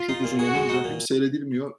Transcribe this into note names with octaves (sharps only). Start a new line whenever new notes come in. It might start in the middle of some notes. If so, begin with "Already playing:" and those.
Already playing: F4
D#4
A#2
F#4 G#4
G#3
D#4
A#2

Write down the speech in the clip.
Çok uzun olunca hem seyredilmiyor.